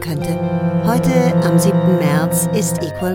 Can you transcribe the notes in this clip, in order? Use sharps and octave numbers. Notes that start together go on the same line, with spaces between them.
E3 F3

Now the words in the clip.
könnte. Heute, am 7. März, ist Equal